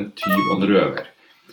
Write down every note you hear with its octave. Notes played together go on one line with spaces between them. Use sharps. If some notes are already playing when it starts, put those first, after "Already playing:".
E5
D#5
C#6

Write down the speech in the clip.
en tyv og en røver.